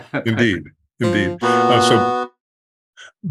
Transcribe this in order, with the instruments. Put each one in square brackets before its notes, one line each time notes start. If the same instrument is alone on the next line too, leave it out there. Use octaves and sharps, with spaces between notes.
[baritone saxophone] F3
[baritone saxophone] A#2 [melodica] B3 F#4